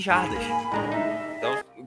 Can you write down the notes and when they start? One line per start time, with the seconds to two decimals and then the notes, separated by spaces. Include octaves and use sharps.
0.10 G#2 G#5 B5
0.36 A#3
0.72 A2 G#3 D4 D#5 A#5
0.92 D#4 E5
1.42 G#4 D#5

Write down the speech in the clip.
jardas. Então,